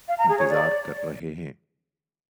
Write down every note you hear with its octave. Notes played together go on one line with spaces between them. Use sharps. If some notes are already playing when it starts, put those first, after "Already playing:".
F5
A#5
G#4
C#5
D5